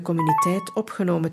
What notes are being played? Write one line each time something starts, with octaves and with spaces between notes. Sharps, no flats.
B5
A5
C#6